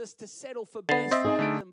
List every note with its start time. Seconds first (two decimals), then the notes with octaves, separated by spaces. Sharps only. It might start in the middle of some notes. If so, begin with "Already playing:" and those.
0.89 D3 B3 A6 C7
1.11 C4 C5 D#5 E5
1.25 D#4 G#4
1.39 D3 A3 D7